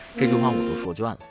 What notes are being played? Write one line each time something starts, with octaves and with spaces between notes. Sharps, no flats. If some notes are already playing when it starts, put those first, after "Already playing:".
A#3 C4 F4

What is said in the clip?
这句话我都说倦了。